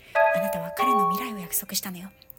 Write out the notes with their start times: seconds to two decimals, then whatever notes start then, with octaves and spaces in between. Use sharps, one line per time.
0.15 D5 E5 A5 D#6 G#6 D#7
0.79 G#4 G5 C#6